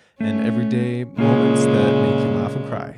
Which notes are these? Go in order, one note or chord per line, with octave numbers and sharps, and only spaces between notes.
A3 C#4
A#2 C#3 G#3 A#3 F4 G#4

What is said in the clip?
and everyday moments that make you laugh and cry.